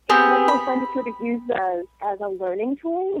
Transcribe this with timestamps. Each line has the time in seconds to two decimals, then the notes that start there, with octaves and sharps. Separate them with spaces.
0.10 B3 C4 G4 G#4
0.48 B5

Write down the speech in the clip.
it's much more fun to sort of use as as a learning tool